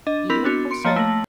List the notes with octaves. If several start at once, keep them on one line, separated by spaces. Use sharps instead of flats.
D4 D#5
C4 E4 A#4 B5 F7
B3 D4 F#4
C6 C#7 D7
F3 A#3 C#5 D#5 A5 A6
A3 A#6 F#7